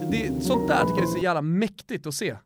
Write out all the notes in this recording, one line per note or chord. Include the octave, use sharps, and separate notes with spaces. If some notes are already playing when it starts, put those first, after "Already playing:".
Already playing: D#3 F#3 F4 F5
D2
C3
F#3
A#4 A#5
D#3
A#1 B4 B5
E3 C5 C6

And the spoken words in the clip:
Det, sånt där tycker jag är så jävla mäktigt att se.